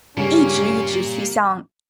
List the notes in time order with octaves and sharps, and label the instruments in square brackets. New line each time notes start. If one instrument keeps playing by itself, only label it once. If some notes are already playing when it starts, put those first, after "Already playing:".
[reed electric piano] G2 C#3 [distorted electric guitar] A#2 A#3 [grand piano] G3 [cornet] C#4